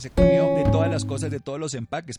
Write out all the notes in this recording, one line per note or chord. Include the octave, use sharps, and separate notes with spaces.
E3 F3 C#4
G#2 C4